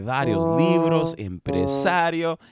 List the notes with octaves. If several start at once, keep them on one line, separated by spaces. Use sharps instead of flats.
E3
C#3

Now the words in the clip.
varios libros, empresario